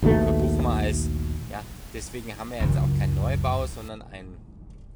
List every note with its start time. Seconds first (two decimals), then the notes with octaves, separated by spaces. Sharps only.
0.02 A#1 D#2 B2 A3
2.60 C#2 F#2